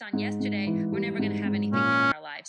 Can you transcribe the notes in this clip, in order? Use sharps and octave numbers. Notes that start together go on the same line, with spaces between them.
G#2
G#2
E3
G3
G#2
G#2
A#2 C#4